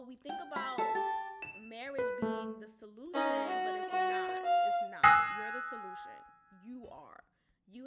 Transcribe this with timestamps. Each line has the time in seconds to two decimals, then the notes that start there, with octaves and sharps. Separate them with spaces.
0.29 G5
0.56 B5
0.78 A4 E5 A5
0.95 G4 A5
1.42 E7
1.98 B4
2.22 A3
3.14 C#4 D#4
3.47 F#4
3.90 F#4
4.44 F5
5.03 G#5 D#6 E6 F#6 A#6 C7